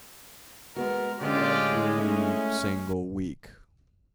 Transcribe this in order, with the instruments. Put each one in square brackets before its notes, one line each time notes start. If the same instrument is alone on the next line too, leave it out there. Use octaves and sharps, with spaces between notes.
[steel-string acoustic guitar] G#3 B3 F#4 [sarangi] A#4
[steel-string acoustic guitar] D3 C#4 [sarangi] G#3 [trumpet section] F4 G4 D5
[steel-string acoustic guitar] A3 E4 [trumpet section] C#4